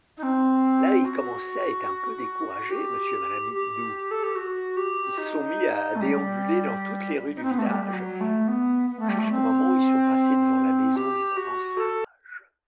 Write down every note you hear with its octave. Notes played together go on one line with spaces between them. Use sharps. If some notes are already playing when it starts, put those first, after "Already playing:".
D#4
C4
F#4
G4
G4
A4
G4
F#4
G4
D#4
A3
G3
D#4
C4
B3
A3
G3
G3
F#3
A3
B3
B3
A3
G3
A3
C4
G4
F#4
A4